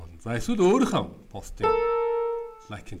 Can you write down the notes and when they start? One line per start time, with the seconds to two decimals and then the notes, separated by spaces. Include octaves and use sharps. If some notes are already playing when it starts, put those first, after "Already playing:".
1.63 A4 A#4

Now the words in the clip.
болно. За эсвэл өөрийнхөө постын лайкийн